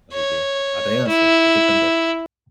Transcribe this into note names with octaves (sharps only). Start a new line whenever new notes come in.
C#5
E4